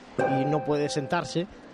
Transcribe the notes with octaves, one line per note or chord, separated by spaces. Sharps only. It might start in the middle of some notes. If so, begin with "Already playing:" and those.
C5 G5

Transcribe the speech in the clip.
y no puede sentarse,